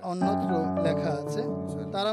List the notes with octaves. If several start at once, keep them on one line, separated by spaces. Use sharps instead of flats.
F#2 G5
F#2
F#5
F#2
D5
D3
D3
D3
F#2
D3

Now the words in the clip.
অন্যত্র লেখা আছে। তারা